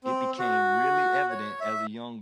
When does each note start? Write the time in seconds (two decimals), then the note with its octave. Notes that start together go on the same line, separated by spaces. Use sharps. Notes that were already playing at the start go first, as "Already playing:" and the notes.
0.04 C4
0.39 F#4
1.30 C#5
1.61 E5